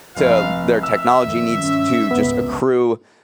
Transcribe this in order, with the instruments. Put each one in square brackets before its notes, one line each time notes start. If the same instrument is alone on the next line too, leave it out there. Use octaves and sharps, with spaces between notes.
[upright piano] F1 [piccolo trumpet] F5
[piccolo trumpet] E5 [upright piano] E6
[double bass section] F2 D#3
G2 G#3 C#4
[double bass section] F1 C#2 G#2 [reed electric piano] B3